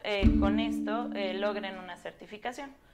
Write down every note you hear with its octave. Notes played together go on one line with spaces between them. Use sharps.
A3 D4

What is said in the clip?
eh, con esto eh, logren una certificación.